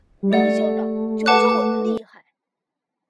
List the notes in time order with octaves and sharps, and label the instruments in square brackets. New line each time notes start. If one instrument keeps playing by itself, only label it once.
[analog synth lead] G3
[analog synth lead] A3 [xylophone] G4 D5 F#5
[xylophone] B4 F#5 A5 D6 F#6